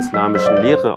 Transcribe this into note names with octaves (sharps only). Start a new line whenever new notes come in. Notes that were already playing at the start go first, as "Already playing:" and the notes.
Already playing: B3
F#3
F#3 C5
D5
B4 D5
C5